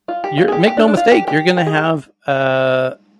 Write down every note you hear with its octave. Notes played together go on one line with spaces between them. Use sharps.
F4
G4
F4
G#4
G4
G4
D4
D4
F4
G4
G4
G4
G#4
G4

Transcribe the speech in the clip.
you're make no mistake you're going to have uh,